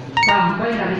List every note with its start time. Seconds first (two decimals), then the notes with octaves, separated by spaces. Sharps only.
0.17 A#5
0.23 C#7
0.29 A#5